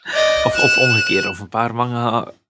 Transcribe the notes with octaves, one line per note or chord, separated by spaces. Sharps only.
D5 D#5
F#6 E7